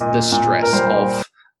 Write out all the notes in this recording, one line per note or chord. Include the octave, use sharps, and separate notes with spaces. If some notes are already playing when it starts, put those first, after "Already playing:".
Already playing: A#2 A#3 D#5
A#2
A#4
G3 C5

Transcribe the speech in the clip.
the stress of